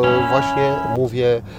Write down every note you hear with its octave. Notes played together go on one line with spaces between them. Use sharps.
C#4 E4